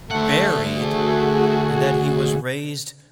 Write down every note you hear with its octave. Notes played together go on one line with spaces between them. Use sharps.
D2 A3 F#5
A3 F#4 G#4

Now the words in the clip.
buried, and that he was raised